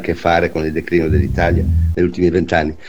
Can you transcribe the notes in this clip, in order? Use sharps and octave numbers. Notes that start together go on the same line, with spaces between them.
E2 G#2 B2 G3
G1 C2
E2 G2 B2 D3
E2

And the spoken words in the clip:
che fare con il declino dell'Italia negli ultimi vent'anni.